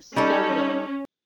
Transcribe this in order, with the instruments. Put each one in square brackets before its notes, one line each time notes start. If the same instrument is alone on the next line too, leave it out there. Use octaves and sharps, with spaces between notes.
[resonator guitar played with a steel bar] G3 D#4 A4 [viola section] C#4